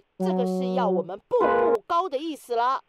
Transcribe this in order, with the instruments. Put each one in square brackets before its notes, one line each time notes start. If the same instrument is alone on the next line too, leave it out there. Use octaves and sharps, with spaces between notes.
[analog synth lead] F#3
[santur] G#3 A#3 F4 [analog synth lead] B4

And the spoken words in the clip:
这个是要我们步步高的意思了。